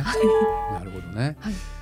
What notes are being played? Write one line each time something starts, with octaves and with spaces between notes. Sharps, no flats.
B5
A4
D5
A5
G#5